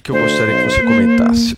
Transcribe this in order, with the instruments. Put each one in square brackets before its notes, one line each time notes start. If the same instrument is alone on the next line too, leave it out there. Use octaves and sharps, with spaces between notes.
[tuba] D2 [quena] C5
[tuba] B1
A#3